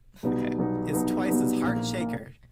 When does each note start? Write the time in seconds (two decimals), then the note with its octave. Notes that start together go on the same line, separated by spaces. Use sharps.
0.23 B1 B2 G3 B3 D#4
0.59 B1 B2 G3 B3 D#4
0.93 B1 B2 G3 B3 D#4
1.28 B1 B2 G3 B3 D#4
1.64 A#1 A#2 A#3
1.99 A#2 A#3